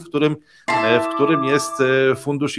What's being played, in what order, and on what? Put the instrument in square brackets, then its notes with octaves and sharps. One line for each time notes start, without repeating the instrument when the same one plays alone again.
[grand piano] E4 [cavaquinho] E5 C6 [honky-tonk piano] A5 A6 B6 [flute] D6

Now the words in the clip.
w którym e, w którym jest e, fundusz